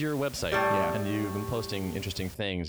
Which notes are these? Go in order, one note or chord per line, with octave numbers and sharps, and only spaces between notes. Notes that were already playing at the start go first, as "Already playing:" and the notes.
A2 G3